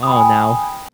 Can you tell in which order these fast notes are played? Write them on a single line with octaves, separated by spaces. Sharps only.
D#6 B5 G5 G#5